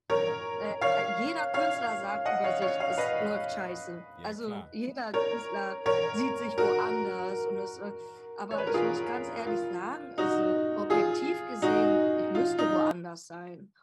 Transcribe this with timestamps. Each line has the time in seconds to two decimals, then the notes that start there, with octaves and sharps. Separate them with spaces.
0.10 A#4 C#5
0.81 C#5 F5
1.54 C#5 F5
2.25 D#5 F#5
2.44 C#5 F5
2.62 C#5 F5
2.80 C#5 F5
2.98 B4 D#5
5.14 A#4 C#5
5.86 A#4 C#5
6.58 F#4 A#4
8.51 C#5
8.58 B4
8.67 A#4
8.74 F4 G#4
9.47 F4
10.18 D#4 F#4
10.90 F4 G#4
11.62 D#4 F#4
12.35 F4
12.59 D#4